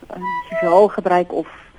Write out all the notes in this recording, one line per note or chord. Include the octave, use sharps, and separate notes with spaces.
B5
E5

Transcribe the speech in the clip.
um, sosiaal gebruik of